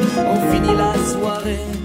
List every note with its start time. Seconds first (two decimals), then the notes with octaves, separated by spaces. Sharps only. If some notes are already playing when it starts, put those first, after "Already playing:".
Already playing: B3
0.17 F4
0.42 D#3
0.68 G#4
0.94 B3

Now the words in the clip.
On finit la soirée